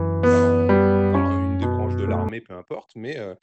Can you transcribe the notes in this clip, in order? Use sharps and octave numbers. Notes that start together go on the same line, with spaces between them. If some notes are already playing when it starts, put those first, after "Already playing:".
Already playing: F#2 E3
B3
G3
C#4
B2
A3